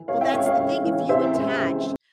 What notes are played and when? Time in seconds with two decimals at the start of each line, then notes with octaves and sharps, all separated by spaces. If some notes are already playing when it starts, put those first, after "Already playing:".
Already playing: E3
0.08 C3 C#5 F5
0.21 E5 G5
0.33 C#2 C#5 F5
0.46 C#5 F5
0.59 C#2
0.84 E3
1.09 C3 C5 E5
1.34 C#2
1.59 C#2